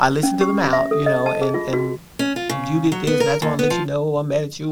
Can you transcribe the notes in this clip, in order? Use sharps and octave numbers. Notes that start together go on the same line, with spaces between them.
C#4
G4
E5
A4
D#5
A5
G#4
F4
F#4
C#4
F4
C#3
F#3
B3
A#4
D#2
B3
F3